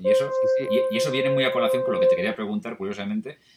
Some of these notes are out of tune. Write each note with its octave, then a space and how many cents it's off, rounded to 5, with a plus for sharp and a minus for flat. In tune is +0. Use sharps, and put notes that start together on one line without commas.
C5 -5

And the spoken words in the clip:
Y eso, y, eso viene muy a colación con lo que te quería preguntar, curiosamente,